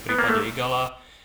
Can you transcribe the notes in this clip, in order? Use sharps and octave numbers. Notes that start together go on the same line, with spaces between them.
B3
A#3
A3